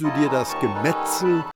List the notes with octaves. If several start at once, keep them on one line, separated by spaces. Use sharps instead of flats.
F#3 G3 E4 F4 A4 D#5
E3 C#4 D#4
D#2 A#2 D#3 A5 C#6
D#3 G3 C#4 D#4 A4 B4
E2 A4 A5 B5 F#6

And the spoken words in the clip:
du dir das Gemetzel